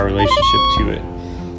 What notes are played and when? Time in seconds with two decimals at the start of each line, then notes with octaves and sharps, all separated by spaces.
0.20 A5
0.25 D5
0.31 C6
0.37 D5
0.42 C#6